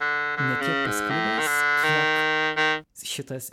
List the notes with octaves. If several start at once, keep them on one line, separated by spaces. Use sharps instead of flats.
D3
D3
C#3
G#2
A2
D#3
D3
D#3
D#3